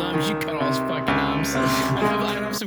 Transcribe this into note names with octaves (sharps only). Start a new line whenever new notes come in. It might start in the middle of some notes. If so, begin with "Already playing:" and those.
Already playing: C#2 D#3
D#3
C3
C#2
C3
G#3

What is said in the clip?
ums. You cut all those fucking ums. I have I have some